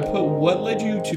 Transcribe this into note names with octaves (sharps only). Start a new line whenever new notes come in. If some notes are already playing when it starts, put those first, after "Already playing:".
Already playing: G#2 D#3 G#3 C4 A#4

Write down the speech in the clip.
put what led you to